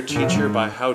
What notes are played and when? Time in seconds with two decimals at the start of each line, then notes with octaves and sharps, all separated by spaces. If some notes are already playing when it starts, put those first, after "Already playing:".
0.09 D3
0.16 A#2
0.22 C3
0.28 F#3
0.35 G#2